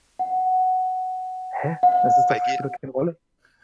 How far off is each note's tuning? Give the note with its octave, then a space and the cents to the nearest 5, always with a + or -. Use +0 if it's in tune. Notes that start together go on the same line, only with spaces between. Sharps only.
F#5 +5
F#5 -45